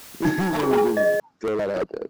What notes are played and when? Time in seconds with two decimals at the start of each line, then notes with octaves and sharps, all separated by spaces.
0.25 D#4
0.63 G#4
0.97 D#5